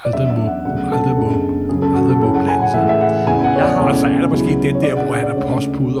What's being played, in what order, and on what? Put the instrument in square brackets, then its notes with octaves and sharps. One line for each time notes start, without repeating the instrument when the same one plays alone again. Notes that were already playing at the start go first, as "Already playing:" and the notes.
[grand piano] D5
E2 D3 F#3 C#4 E5
E5
F#5
D2 C#3 F#3 B3 D4 F#5
A4
F#2 D3 G#3 B3
F#2 C#3 F#3 G#4
A4
F#4
A4
C#3 F#3 C#4 E4 A4
F#5
G#5
F#5
A2 E3 G#3 E5
E5
F#5
E2 C#3 E3 G#5
F#5
C#5
D5
C#2 B2 A3 C#4 E4 C#5
C#2 C#3 F#3 B3 E4
C#5
C#3 G#3 D4 D5
F#5
D5
D2 C#3 G#3 C#5